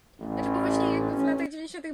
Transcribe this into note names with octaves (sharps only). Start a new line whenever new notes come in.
A1
C#4